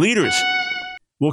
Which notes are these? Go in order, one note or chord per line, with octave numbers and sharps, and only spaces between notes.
F#5